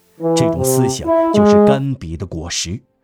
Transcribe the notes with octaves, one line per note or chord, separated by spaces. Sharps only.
E3
C3
E4
G#3